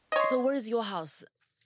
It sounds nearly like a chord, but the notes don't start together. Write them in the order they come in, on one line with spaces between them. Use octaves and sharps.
D#5 C#5 C6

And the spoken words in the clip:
So where is your house?